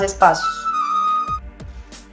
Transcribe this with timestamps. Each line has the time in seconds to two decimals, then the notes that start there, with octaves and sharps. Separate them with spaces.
0.21 F#6
0.42 E6
0.65 E6
0.72 D#6
0.81 D6
0.89 D#6